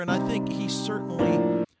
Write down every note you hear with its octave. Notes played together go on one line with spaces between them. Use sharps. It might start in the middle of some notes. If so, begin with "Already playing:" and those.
C3 G3 C4 D#4
A2 F3 A#3 D4